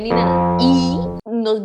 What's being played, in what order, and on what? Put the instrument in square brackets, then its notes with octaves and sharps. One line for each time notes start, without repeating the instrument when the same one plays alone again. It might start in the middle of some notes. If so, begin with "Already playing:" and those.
[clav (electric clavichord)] F2